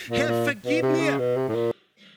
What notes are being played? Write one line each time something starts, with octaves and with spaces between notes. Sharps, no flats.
A#2
A#2
B2
C3
C#3
B2
C3
A2
A#2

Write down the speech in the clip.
Herr, vergib mir.